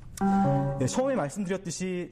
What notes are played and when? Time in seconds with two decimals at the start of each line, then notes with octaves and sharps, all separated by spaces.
0.21 G3
0.33 G3
0.44 C#3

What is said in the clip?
예, 처음에 말씀드렸듯이